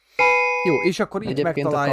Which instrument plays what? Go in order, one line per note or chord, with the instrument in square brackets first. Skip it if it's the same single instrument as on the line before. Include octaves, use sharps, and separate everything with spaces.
[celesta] B4 G#5 B5 [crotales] C7 C#7 D#7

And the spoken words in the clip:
Jó, és akkor itt Egyébként megtaláljátok.